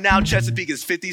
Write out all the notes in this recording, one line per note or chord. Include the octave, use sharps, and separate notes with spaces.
G#3
D#3
A#2